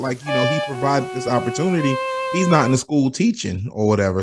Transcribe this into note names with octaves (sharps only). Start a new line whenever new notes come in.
D5 G#5
F#4
C5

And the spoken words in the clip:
Like, you know, he provided this opportunity. He's not in the school teaching or whatever.